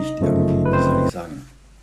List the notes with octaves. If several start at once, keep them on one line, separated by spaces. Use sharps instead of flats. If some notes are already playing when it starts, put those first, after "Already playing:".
Already playing: D#4 D#5
G1 F#2 C#3 F3 A3
B4
C4 C5